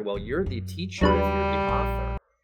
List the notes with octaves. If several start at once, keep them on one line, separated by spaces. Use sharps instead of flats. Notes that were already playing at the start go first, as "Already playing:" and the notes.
D1 E2
F#2
D#2 C#3 F#3 G3 D4 B4
A#1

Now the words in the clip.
Well, you're the teacher if you're the author.